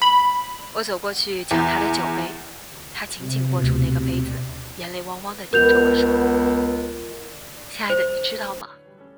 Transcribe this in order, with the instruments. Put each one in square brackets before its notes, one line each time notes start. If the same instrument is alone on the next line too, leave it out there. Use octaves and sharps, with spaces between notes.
[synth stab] B5
[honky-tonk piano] E2
[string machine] C3
[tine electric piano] D2 B2
[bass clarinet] C#2 [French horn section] B3 [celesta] A#4 G6 F7
[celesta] C5